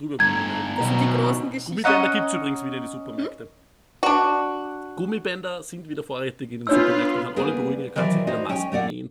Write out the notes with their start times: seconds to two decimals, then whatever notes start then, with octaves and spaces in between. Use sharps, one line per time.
0.20 G2 D3 A#5 G#6
0.81 B2 D#3 F#3
1.84 C#4 D#5 F#5 A#5
4.03 D4 F#4
6.67 B3 D4 F4 C#5 E6
7.36 G3 A#3 B3 G#4 B4
7.96 D#3 E3 F#3 E4 C5 D5
8.27 D#4 F#4 C5
8.49 C#4 C#5 G5
8.72 A3 A#3 D5 F#5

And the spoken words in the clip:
rübergekommen, meine Liebe. Das sind die großen Geschichten. Gummibänder gibt's übrigens wieder in die Supermärkte. Gummibänder sind wieder vorrätig in den Supermärkten. Ihr könnt alle beruhigen, ihr könnt sich wieder Masken nähen